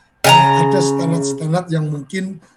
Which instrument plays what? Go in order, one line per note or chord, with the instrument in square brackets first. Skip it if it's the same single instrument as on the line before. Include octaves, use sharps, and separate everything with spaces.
[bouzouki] C#3 G#4 A#5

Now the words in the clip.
uh, ada standar-standar yang mungkin